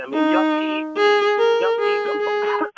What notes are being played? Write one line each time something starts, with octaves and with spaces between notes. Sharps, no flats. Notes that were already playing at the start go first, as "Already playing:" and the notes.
D#4
G#4
A#4
G#4
G#4